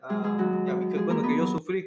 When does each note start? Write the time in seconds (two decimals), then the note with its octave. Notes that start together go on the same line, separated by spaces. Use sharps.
0.09 F#3 G#3 G#4
0.24 D#2 G#3 G#4
0.38 D#2 F#3 F#4
0.53 G#3
0.67 D#2
0.81 D#2
0.93 F3 G#3 G#4
1.10 D#2 A#3 A#4
1.23 D#2 B3 B4
1.39 F#3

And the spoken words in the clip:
ah, que a mí- que- bueno, que yo sufrí